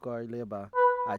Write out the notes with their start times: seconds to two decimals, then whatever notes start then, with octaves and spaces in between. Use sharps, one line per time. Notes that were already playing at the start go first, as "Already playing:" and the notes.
0.75 B4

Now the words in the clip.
ko le ba a